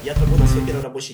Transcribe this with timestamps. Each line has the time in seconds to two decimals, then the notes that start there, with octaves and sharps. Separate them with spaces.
0.16 D3
0.27 D3
0.38 C3